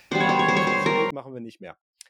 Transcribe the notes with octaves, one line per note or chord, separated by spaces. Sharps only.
G3 B3 D4 C5
C#5
C5
C#5
C5
C#5
C5
A#4